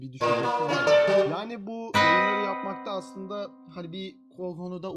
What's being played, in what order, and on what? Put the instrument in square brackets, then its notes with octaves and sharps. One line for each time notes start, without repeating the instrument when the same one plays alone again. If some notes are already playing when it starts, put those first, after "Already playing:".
[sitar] A2
A#3
C#4 D#4 F4
A#2 A4 D5
F#3
[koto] C4 B4 D#5 F#5